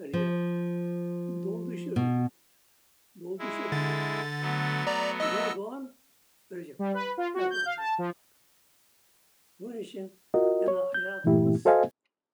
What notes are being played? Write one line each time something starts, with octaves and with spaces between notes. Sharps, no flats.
F3
B2
G#3 E4
D3 A6
F#3 A3 B3
D5 A#5
D#5 E6
G3
B4
F4
F#4
G6
F5
A5
F3
F4 F#4 A#4 D#5
C#5
G6
G2 A#2 E3 A3 E4 G4
F#4 A4 C5 D#5 F5 G#5